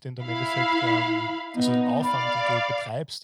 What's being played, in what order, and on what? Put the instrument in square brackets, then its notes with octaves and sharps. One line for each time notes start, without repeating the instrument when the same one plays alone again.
[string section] E4 F5 B5
[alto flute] B3 [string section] D#4
[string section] D5 F5 [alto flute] B5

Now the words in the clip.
den du im Endeffekt, ähm, also den Aufwand, den du betreibst,